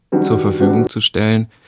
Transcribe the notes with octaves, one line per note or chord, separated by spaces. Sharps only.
D#3 G3 B3 D4 F#4
D#3 G3 B3 D4 F#4